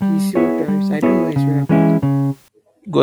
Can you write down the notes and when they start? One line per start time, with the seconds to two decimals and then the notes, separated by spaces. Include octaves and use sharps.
0.02 G3
0.35 B3 E4 G#4 C#5
0.68 G3
1.02 B3 E4 G#4 C#5
1.36 C#3
1.69 E3 G#3 C#4 E4
2.03 C#3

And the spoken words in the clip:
he still drives. I don't know his whereabouts. Go